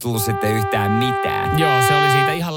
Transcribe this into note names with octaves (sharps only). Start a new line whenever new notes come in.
G4
G4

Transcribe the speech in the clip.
tullut sitten yhtään mitään. Joo, se oli siitä ihan